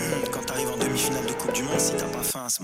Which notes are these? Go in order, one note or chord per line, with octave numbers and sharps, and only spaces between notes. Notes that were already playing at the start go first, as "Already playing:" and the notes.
Already playing: B2 G3 A#3 C#4
B4
B4
A#4
A4
C#2 C3 D#3 G3 G#4
A4
A#4
B4
A2 E3 G3 B3 D4 A4
G#4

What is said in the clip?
Quand tu arrives en demi-finale de Coupe du Monde, si t'as pas faim à ce